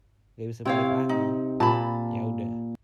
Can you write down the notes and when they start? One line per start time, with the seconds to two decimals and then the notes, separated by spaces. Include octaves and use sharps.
0.65 C3 C4 E4 C#5 F5
1.09 D#4
1.60 A#2 A5 B5